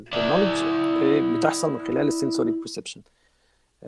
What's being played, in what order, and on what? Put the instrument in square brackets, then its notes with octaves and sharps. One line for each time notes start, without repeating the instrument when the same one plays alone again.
[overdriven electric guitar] E4 D5